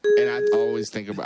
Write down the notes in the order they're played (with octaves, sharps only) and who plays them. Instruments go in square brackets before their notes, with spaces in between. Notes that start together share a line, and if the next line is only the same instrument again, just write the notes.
[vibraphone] G#4